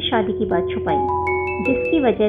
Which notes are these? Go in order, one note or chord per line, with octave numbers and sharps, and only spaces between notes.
F#4
F#4
F#4 G#5
B5
F#4 C#7
E7
B4 E7
E7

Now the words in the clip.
शादी की बात छुपाई, जिसकी वजह